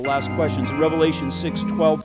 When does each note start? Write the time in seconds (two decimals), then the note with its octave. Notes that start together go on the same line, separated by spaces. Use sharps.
0.05 G2 B2 D#3 C4 D#4 F5
0.62 F2 D#3 C4 G#4 C5 D5
1.49 G#3 B3